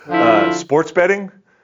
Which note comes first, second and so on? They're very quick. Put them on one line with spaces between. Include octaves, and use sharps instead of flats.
D3 F3 E4 F4